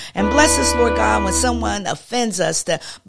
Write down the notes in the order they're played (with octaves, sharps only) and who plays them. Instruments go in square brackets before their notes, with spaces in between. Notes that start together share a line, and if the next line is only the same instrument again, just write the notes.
[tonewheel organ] D2 B3 E4 [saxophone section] D4 [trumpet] B4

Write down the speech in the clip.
And bless us, Lord God, when someone offends us to